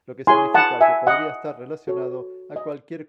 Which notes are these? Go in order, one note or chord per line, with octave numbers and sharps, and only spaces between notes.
E4 G#4 C#5 G#5 C6
F#5 A5
E5 G#5
D#5 F#5
F#4 A4 C#5
D#5